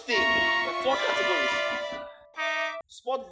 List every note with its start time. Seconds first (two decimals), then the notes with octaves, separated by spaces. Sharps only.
0.12 F4 E5 A#5 C#6
0.91 F4 D5 E5 B5
2.38 D#4 E5 D6